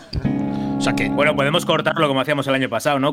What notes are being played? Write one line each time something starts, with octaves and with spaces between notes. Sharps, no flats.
B1 C#3 G#3 B3 C#4